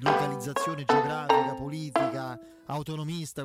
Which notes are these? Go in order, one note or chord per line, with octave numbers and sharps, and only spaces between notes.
G3 A#3 B3
C#5
B3 A4
C4 A4 A#5
E4